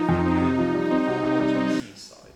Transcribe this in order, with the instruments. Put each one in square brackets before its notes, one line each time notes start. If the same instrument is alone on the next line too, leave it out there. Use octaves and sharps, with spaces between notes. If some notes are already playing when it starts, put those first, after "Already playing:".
Already playing: [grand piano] F3 [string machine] D#4
[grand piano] F2
C4
C3
F3
[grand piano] G3 [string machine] D#4
[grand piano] C4
C3
C3
G3
C4